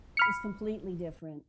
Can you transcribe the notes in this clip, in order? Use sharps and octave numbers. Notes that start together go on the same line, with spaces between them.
B5 F6 C#7